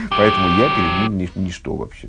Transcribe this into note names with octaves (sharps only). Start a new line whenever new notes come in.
F#3 G4